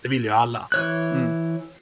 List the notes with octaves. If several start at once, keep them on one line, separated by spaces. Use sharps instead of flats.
E3 C#5 F#6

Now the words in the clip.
Det vill ju alla. Mm.